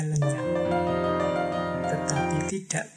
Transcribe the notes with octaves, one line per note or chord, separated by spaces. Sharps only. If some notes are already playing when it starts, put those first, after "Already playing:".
D#3 D5
C5
F2
D5
F2
F5
C3 D#5
D#5
D#3
D5
F2
F5
F2 D#5
C3
F5
D#3
F2 G5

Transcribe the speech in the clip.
lenyap. Tetapi tidak